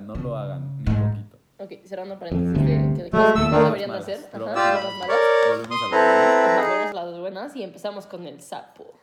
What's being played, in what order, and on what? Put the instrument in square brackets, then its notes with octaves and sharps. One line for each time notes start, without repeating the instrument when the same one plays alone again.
[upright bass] C#3
G#2
[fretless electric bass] F2
G1 D2 C3
[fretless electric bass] F#3 G#3 [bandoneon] A3
[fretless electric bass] D#2 A3 [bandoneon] E6
[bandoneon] D#3 [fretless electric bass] A3 D4
[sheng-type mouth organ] F4 G4 D5 E6
B5
A#4 C#5 D5
C6 D#6
C4 E4 A4 B4 A#5
D#4 G#4